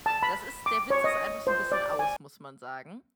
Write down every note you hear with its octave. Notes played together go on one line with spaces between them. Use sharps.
A5
B5
D6
C#5
D#5
C5
D5
G#5